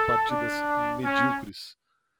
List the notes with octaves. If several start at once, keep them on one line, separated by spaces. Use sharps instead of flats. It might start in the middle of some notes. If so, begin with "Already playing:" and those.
Already playing: A4
D4
C#4